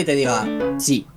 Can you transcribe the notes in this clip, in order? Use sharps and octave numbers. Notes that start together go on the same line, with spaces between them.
B2 B4
A3 D4
C#3 B4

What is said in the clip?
y te diga, sí,